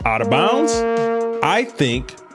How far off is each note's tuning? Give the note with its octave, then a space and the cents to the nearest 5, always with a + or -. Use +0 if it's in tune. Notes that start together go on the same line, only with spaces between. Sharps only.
A#3 -25